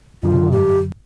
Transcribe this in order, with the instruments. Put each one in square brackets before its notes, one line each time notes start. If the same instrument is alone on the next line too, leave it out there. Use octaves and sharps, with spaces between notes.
[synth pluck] F#2 D3 F#3 [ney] F4
[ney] G4